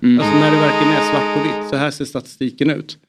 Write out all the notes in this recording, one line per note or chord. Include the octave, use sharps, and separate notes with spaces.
G#3 D#4 A4